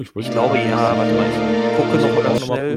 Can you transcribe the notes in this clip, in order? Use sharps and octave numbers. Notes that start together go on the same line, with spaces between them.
A#2 A3 D#4 D5 F5
A#4 D5
F4 A4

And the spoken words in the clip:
Ich, ich glaube ja, warte mal, ich gucke nochmal ganz schnell.